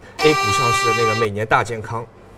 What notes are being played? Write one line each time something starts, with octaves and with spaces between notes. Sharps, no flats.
G4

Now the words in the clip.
A 股上市的那个每年大健康，